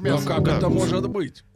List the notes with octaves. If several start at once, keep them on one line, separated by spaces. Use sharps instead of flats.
C#3 G3 C#4 G4
E2 D3 F#3
B2 G3 B3 E4